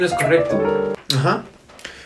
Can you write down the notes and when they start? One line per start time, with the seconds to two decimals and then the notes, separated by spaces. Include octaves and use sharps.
0.11 F5
0.24 E5
0.37 D5
0.50 D3 G3 C#5
0.60 A4
0.65 A#4